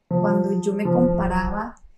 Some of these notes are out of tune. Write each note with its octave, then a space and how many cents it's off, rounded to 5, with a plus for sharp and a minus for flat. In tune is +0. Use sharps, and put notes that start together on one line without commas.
F3 +25
F3 -5